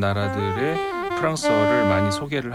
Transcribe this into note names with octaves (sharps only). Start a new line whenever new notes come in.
C4
A4
G4
G4
F4
G4
F4
D4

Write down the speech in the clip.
나라들의 프랑스어를 많이 소개를